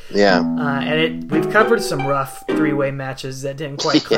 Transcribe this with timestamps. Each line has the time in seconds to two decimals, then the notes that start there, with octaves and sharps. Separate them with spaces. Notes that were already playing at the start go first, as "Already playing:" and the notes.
0.29 E2
1.32 D#3 G#3 A3 F#4
1.59 F#4 G4 B4 G5
1.99 G5
2.49 G#3 C#4 D#4 G4 A#4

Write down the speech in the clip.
Yeah. Uh, and it we've covered some rough three way matches that didn't quite Yeah.